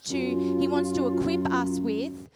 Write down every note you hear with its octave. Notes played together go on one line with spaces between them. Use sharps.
F#2 F4